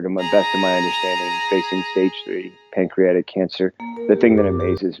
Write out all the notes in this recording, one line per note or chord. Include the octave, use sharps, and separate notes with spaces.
G#4 A#5
A#3
A#4
G4
F#2
D6
G4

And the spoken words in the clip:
to my best of my understanding, facing stage three pancreatic cancer, the thing that amazes